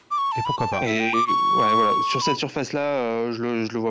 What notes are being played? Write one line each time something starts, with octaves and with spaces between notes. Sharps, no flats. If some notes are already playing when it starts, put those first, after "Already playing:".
D6
C#6
A5
B5
A5
G5
E5
G5
D6
C#6
B5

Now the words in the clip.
Et pourquoi pas Et ouais, voilà, sur cette surface-là, euh, je, le, je le vois